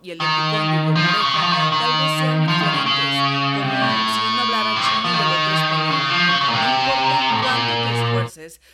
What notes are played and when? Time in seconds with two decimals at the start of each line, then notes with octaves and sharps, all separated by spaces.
0.20 D#3
0.95 F3
1.09 D#3
1.20 C#3
1.34 D#3
1.42 F3
1.52 D#3
1.72 D#3
2.48 F3
2.61 D#3
2.73 C#3
2.86 C#3
3.62 C3
3.81 A2
4.76 C3
4.85 A2
5.04 F3
5.14 D#3
5.90 C#3
6.09 F3
6.29 C#3
6.41 C#3
6.48 A#2
6.54 C3
7.30 A2
7.42 A#2